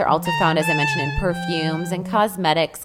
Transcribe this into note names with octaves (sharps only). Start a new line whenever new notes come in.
F3
E3 A#5
D3
D#3
F3
E3 A5
D#3
D3
C#3
C3
C#3
D3
D#3
F3 G5
E3
E3
F3
F3
E3
F#3